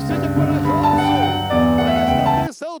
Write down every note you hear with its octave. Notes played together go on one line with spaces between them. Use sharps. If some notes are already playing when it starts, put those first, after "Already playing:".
Already playing: C#2
G2
D3
G2 B5
A5
G2
F#5
G5
G5
F#3 F#5
E2 D5
A3 F#5
E5
F#5
C#2 G5
A5